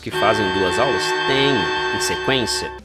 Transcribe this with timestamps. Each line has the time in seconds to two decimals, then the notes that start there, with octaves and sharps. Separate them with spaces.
0.10 D#3 F#4 A5 G6